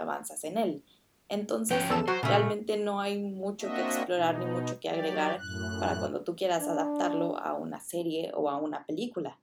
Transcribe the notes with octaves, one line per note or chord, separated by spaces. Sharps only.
F3 C#4 F#4 G5
E2 A4 E7
F#3 F#4 C5
A#2 C#3 A3
A#3 C4 D4 F#4 D#5 E5
B2 D#4
F#3 G4 D5
F#2 A2 F#6
D4